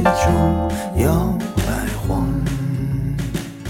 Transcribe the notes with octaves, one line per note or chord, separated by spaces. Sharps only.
C5 D5 F5 G5 A5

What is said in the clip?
中摇摆晃。